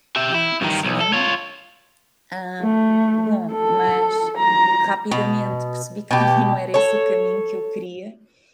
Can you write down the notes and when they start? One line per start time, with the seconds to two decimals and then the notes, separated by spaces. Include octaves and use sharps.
0.16 G4 E5
0.34 E4
0.61 G2 D#3
0.85 B1
1.01 A4
1.13 F4 C#5
2.62 A3
3.52 A4
4.38 A#5
5.11 B2
6.11 B2 G4
6.74 A4 C#5